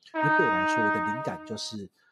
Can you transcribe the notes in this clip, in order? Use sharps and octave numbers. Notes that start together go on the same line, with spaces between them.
D#4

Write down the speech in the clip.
因为对我来说，我的灵感就是